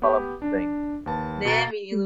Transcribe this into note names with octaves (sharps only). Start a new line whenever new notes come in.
B3 G4
D4
D#2 B4 A5
B2 F#4 A#5 A6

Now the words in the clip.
fala muito bem. Né, menino?